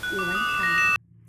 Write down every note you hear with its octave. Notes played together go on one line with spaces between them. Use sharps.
F#6
D6
D#6
E7
A#6
E7